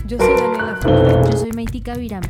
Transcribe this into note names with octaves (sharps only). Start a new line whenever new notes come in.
F#3 A#4 B4 A5 C6 D7
F#6
F1 B1 E3 C4 A4 G7
G#4